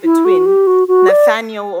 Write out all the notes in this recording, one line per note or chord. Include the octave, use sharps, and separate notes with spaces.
E4
F#4
G4
F#4
F#4
D5